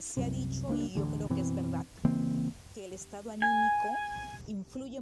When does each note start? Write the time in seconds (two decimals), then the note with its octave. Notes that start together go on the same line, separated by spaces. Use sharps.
0.17 C2 F#2 C3
0.68 C#2 A#3 D4
0.95 A1 D2 D3
1.29 F#2 B2 E3 C4
2.04 C#3 E3 A#3 C4
3.42 G#5